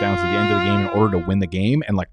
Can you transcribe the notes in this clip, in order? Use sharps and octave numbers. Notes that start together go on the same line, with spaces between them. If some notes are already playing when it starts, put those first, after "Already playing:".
Already playing: F4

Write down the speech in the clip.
downs at the end of the game in order to win the game and like